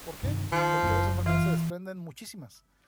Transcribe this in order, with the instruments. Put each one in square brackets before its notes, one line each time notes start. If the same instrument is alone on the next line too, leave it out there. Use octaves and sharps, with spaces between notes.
[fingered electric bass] G2 C3 D#3
[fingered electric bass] D#3 [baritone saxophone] F3
[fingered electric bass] F#1 F#2 A2
[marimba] E3 [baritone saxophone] F4